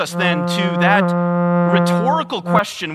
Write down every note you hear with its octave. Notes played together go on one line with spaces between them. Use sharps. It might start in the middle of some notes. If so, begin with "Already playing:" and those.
F3
G3
F3
F3